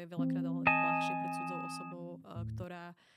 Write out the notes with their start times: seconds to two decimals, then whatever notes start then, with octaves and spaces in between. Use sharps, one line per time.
0.17 E3 C4
0.67 D#5 G#5 A5
2.36 D#2 A2